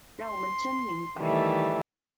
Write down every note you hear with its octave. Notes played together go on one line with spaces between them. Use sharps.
C6
D#3 E3 G3 A3